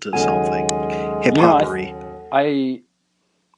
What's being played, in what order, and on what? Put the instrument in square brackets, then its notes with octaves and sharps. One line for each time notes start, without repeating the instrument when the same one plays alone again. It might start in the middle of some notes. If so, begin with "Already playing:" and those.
[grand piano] D#2 C#3 F#3 [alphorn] G#3 [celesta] A4 F#5 D#7 [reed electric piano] G#5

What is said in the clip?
to something hip know, I- hoppery. I